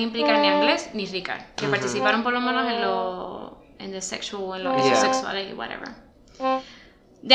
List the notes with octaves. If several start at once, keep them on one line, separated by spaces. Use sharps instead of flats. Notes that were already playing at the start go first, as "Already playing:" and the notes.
D4
C4
A#3
C4
C4